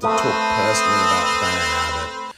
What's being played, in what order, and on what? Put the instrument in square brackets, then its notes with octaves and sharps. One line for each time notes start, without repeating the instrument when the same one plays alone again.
[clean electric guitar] A3 [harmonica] C4 B4 [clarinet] D#6